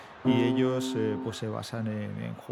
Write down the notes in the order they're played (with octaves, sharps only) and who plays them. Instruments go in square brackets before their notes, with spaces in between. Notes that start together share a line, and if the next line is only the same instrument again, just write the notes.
[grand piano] C3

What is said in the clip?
y ellos eh, pues se basan en,